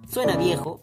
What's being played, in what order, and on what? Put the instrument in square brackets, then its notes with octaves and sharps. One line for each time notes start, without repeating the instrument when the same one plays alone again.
[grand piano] E2 C#3 E3 D5